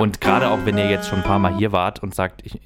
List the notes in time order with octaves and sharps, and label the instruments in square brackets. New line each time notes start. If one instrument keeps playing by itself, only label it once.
[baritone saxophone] F3 [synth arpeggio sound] G3 C4 F#4 [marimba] A#5 B5
[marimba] F#3 D#5 [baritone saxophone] G#3
[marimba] G2 G3 C6 [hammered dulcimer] E4 [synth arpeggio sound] D7